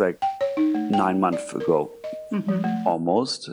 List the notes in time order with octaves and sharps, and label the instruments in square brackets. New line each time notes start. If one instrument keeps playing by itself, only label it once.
[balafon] G5
C#5
D#4
A3
G5
D5
A#4
D#5
F3
A3